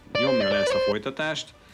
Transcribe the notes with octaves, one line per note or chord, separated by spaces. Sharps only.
D5
C5
D5
D5
B4
C5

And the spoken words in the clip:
nyomja le ezt a folytatást,